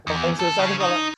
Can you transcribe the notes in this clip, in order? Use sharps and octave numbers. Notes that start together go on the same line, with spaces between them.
E2
A4
C#3
D#4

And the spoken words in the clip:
yang paling susah tuh kalau